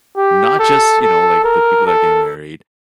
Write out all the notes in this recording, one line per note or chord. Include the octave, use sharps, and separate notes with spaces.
G4
A4
A4
A#4
A4